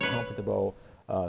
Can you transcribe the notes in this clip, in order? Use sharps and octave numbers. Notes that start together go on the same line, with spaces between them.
B4 C#5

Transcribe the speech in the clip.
comfortable uh,